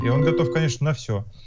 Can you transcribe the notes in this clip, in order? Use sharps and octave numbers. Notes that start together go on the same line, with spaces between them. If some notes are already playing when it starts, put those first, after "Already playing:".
C4
B4
F4